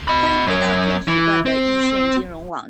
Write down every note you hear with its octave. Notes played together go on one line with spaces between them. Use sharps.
D#5 B5
F#2 C#4
E3
C4